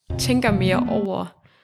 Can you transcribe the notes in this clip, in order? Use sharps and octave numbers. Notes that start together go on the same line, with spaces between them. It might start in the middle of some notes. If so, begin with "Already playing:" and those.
F2 C3
F2 C3 F3
A3
B3
A3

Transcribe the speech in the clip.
tænker mere over